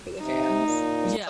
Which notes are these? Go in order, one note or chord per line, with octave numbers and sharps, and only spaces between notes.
C3 D#4
A#2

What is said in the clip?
for the fans. yeah.